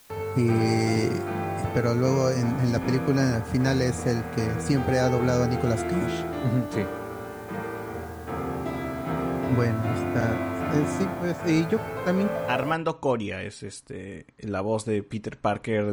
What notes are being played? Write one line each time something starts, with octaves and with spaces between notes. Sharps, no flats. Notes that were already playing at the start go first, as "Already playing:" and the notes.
G1 A4
G2 E3 A3 G4
G1 F4
G2 E3 A3 G4
F2 A4
E3 G3 A#3
F2
E3 G3 A#3
E1
E2 E3 A#3
E1
E2 E3 A#3
E1 G4
A4
E2 E3 A3
G4
E1 F4
E4
F4
E2 E3 A3 E4
A#1 D4
A2 G3 A#3
A#1
A2 G3 A#3
E1
D2 C3 F3 A#3
E1 E4
D2 C3 F3 A#3
G1 E4
F2 D3 A3 F4
G1 E4
E4
F2 D3 A3 F4
E4
A#1
A2 E3 A3
A#1 A4
C5
A2 E3 A3 D5
E5
E5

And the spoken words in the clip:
y, pero luego en, en la película al final es el que siempre ha doblado a Nicolas Cage. Sí. Bueno, está eh, sí pues y yo también Armando Coria es este la voz de Peter Parker